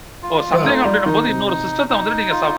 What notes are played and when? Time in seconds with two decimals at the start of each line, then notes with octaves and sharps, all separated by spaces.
0.23 F4
0.64 A3 D#4
0.85 G3
1.05 D#3 D#4
1.27 C3
1.48 D#4
1.89 D#4
2.31 F4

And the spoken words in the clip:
ஓ சந்தேகம் அப்படின்னும் போது இன்னொரு சிஸ்டத்தை வந்துட்டு நீங்க